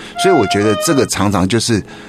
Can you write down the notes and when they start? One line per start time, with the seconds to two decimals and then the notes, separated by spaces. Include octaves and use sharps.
0.17 F5
0.61 D#5